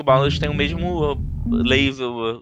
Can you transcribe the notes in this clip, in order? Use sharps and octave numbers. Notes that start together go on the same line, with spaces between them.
C#3
E2
A1
F#3
E2
D2
D1
F1
D#1
A#3
F2
A2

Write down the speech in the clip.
o Boundless tem o mesmo laser